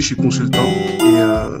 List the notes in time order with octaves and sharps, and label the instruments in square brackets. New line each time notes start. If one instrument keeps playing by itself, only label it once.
[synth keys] C#3 F3 C4
[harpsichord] G2 F#5 [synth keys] F3 F#4
[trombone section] E4 [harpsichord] F5 [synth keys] A5 B5 D#6